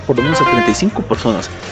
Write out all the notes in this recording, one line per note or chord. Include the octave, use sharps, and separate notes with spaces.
C5
B4
C4
C5
F4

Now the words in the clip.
por lo menos a 35 personas,